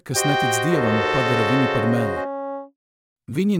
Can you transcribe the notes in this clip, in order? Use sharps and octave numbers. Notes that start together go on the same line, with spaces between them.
F#4 G4 C5 D#5 G5
D#2 A4
C#3
C#4